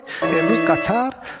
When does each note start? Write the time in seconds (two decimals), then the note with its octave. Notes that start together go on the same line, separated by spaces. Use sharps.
0.22 E3 D#4 C#5 D5 E5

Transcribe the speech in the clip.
امروز قطر